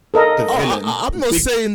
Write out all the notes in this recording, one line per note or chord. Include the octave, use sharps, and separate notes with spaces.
A4 A#4 D#5 A#5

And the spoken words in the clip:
the oh, villain. I, am not Big- saying